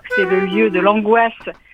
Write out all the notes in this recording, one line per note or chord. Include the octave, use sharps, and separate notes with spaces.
B4
F#4
G4
E4
E4